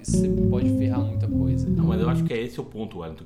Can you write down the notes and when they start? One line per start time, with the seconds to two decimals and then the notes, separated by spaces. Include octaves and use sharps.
0.08 A1
0.14 F#3
0.26 A1
0.37 F#3
0.43 G#2
0.61 G#2 C4
0.79 G#2
0.96 G#2 C#4
1.15 G#2
1.31 E1 C4
1.49 C#3
1.67 E1 F#3
1.77 E3
1.85 D#2 F#3
2.02 E1 E3